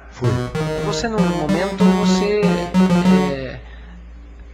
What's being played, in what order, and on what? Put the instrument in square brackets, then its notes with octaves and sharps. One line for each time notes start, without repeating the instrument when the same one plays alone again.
[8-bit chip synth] B2
D#3
F3
G3
F#3
F3
F#3
F3
F#3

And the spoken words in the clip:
Foi. Mas você, num momento, você é,